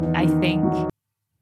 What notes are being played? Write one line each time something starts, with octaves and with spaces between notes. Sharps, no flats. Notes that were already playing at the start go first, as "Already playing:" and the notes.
Already playing: E2 D#3 D#4
D#3
F#3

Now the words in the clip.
I think